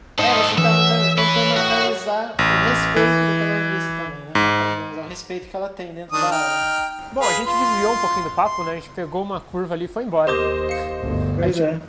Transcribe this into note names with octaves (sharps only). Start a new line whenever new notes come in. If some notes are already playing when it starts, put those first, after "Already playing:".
G#2 D#4 A4 C5 D#5
F#2 E3 E5
E4 B4 C#5
A2 F#4
A1
E3
G#2
D#3 D4 D#6
D#4 G5 F6
G#4 B4 F5
F4 C6
C6
D#2 G4 A#4 C5 D#5 D6 G6
F5 C#7
G1 D2